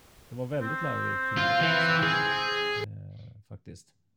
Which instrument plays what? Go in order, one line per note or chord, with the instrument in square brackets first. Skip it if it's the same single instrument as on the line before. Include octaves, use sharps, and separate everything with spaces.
[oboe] C4
[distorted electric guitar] F4
E3
G#4